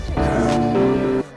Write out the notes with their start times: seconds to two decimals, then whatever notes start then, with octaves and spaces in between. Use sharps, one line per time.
0.17 C2 D3
0.36 A#2
0.45 D3
0.56 A#2
0.75 C3 G3
0.94 G3
1.04 C3